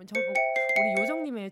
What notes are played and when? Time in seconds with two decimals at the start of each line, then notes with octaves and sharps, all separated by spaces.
0.15 C5 C#7
0.35 E5 G5 C#7
0.56 C5 C7
0.69 C7
0.76 E5 G5 C#7
0.97 C5 C#7